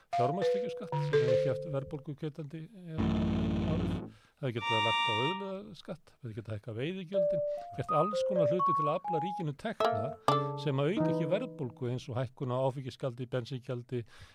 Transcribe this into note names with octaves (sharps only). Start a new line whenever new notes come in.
F5
B4
D3
A4
C5
A1 F#2 A2
A#5 D6
D5
F5
D#6
C5
D5
C#6
G#5
A#3 A4 E5
C#3 D4 A4
E3 D#4